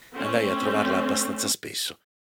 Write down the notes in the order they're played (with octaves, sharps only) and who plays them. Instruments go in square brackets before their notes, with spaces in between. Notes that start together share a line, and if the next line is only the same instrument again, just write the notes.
[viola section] A3 C4 C#4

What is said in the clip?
andai a trovarla abbastanza spesso